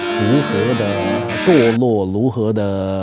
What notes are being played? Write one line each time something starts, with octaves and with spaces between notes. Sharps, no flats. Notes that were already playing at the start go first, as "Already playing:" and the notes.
Already playing: G2 F4
A3
D3
A#3
A#2
F3
A#2
G2 D#4
A2 A#4